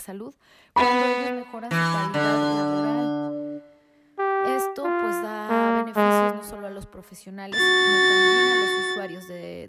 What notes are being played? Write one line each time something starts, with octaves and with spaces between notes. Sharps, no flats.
B3 B5
E3
D3
G4
F4
A#3
G#3
F#4 A6